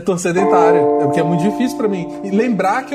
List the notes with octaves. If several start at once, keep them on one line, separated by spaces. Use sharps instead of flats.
D3 F4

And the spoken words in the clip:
tô sedentário. É porque é muito difícil para mim. E lembrar que